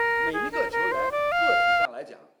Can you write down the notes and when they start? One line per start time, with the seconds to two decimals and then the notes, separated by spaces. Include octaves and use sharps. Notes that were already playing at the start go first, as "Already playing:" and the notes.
Already playing: A#4
0.33 G#4
0.52 A#4
0.72 A#4
0.92 C5
1.11 D5
1.32 F5